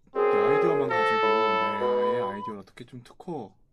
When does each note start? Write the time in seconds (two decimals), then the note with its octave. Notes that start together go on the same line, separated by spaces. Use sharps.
0.15 F#2 C4 G#4
0.91 F3 A4 A#6
1.22 A2 B5
1.81 B2